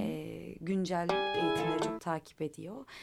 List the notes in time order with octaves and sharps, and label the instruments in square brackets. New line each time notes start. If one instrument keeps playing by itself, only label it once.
[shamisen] G3 [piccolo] G#5
[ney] E4 [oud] G#4
[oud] D#3 F4 A4
[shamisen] A3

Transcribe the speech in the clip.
E, güncel eğitimleri çok takip ediyor